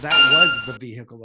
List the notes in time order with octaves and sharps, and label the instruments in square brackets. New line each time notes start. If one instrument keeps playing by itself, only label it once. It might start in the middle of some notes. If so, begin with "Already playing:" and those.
[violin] F6